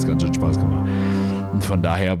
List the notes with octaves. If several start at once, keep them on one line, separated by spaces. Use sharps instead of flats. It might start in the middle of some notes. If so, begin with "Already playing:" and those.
Already playing: F2 C3 C4
G2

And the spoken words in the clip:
es ganz schön Spaß gemacht. Und von daher